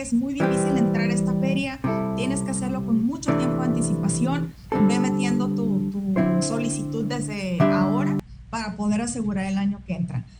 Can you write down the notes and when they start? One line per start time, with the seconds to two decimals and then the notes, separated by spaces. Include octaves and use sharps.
0.40 E3 G3 C4 G4
1.84 C3 G3 E4 A4
3.28 C3 E3 A3 D4
4.72 D3 G3 C4 A4
6.16 D3 C4 E4 C5
7.60 D3 G3 D4 G4 E5